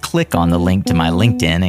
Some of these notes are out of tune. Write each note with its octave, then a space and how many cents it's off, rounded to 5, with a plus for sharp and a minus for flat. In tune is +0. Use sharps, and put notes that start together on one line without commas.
B3 +45
B3 +10